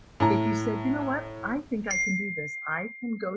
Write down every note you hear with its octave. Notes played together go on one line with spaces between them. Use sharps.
A2 A#5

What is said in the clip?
if you said, you know what, I think I can do this, I can go